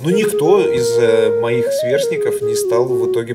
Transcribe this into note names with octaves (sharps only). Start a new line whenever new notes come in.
A#4
G#4
G#4
G#4
A#4
C#5
D#5
C#5
A#4
G#4
G#4
F#4
F#4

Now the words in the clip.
Но никто из э, моих сверстников не стал в итоге